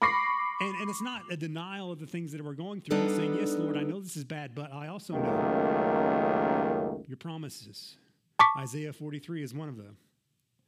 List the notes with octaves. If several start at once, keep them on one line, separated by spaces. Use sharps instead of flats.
B5 C#6 D6 A#6 C7
G3 B3 D4 D#4 A4
C#2 F#2 D#3 A3 A#3
A5 C#6 D6 B6